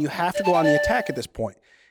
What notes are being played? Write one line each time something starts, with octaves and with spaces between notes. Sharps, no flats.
D5
A5
G5
D5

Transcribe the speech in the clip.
You have to go on the attack at this point.